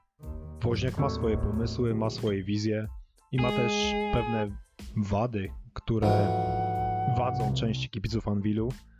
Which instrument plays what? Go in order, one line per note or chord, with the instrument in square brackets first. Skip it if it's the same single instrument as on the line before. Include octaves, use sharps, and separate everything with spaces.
[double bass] D#2 D#3
G2 F3
[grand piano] G#1 A4 C#6 [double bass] D#2 A2
[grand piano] D1 [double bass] A#1
[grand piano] G7
[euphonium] G#3 [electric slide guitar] G#4
[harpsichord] F2 E3 F#3 [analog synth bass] G#2 [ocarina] F#5
[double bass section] C2